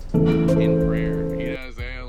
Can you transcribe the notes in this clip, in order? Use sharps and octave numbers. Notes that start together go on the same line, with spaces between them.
E2 C#3 E3 A3 A4
C5
A4